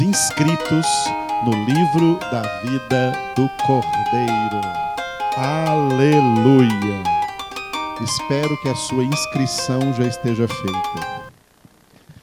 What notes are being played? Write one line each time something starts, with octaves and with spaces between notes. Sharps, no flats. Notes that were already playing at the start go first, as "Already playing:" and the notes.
Already playing: D#4
D#5 G5
F5
D#4
D#5
B4
F5
G#4
D#4
G#4
D5 B5
G5
G#4 G#5
D#4 D#5
C5 F5
D#5
C5
C5 G5
G4
G4
D#5 G#5
G#4
G5
G#4
G#4 F5
G#4
F5
G#4
C5 F5
G#4
D#5
C5
G#4 D6
C5
G#4
B4
G4
B5
G4
G4 G#5
B5
G4
D6
G4 D#6
D#4 D6
D5
C6
D#4
D5 C6
D#4
D#4
D#5 D6
F4
C5
F4 D#6
C5
C5
C5 D6
D6
G#4
D6
C5 G5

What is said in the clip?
inscritos no livro da vida do Cordeiro. Aleluia! Espero que a sua inscrição já esteja feita.